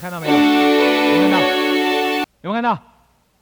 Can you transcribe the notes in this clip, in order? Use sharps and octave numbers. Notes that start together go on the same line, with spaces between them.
A3 D4 F#4 A4 F#5
B4
D4 F#4 A4 C#5
A5